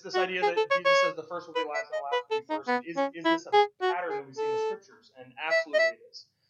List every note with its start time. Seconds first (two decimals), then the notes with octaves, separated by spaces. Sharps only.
0.14 F#4
0.43 G#4
0.57 A4
0.71 C#5
0.85 C#5
1.56 B4
1.75 E5
1.93 D#5
2.12 B4
2.31 A4
2.50 D#4
2.68 B3
2.97 C#4
3.25 E4
3.53 G#4
3.82 F#4
4.09 G#4
4.38 A4
5.51 E5
5.74 D#5
5.79 E5